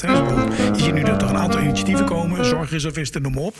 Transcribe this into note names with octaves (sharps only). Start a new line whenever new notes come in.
C4
A#2 C#4
A2 C4
G#2 B3
F#2 A#3
G2 A3
A#3
C#4
B3